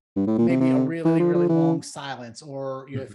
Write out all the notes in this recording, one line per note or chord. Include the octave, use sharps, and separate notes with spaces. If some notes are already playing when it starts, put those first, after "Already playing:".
G2
A2
A#2
C3
C3
E3
F3
F3
E3